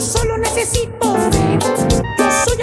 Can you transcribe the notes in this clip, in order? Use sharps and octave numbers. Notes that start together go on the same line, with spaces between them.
G#3 A3 F4 F#4 A4
A2 D#3 E3
B3 A4 C5
D3 F3 G3 A3 A#3 C4
A#5
C#5 D#5 G5 A5 D6